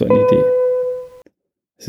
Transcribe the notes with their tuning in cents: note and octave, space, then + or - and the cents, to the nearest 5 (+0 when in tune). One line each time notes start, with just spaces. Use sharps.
B4 +30